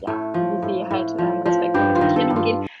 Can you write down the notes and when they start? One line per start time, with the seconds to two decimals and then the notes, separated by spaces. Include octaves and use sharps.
0.07 A2 A3
0.34 F3
0.63 A2
0.91 A2
1.18 F3
1.46 F3
1.74 G2 G4
1.95 F4
2.01 D#3
2.16 A4
2.30 G2
2.36 F4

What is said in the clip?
ja, wie sie halt ähm, respektvoll mit den Tieren umgehen.